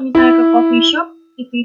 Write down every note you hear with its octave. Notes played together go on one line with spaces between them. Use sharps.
E4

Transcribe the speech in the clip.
misalnya ke coffee shop itu